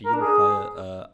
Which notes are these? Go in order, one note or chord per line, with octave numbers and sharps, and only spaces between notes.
A#4
D4
G#4